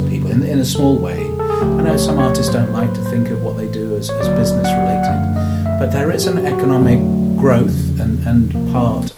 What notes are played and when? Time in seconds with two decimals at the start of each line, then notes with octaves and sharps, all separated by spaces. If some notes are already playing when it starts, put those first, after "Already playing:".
Already playing: F2 C#3 F#3 A#3 B4
0.75 E2 C#3 F3 G#3 A4
1.18 G#4
1.39 A4
1.50 G#4
1.61 C#2 C#3 F3 A3 G4
1.91 C#5
2.19 C#5
2.48 A2 F#3 A#3 C5
2.76 B4
3.06 C5
3.35 A2 E3 A3
4.09 C#5
4.21 D2 D3 F#3 A#3 D5
4.64 F#5
5.03 F#5
5.07 F#2 D3 F3 A3 F5
5.36 D#5
5.66 E5
5.94 A2 F#3 A#3 C5
6.12 G4
6.23 F#4
6.52 F#4
6.81 F2 D3 F#3 A3
7.68 E2 C#3 F3
8.54 D2 C3 F3 A#3
8.76 C4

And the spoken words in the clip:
people in, in a small way. I know some artists don't like to think of what they do as, as business related, but there is an economic growth and, and part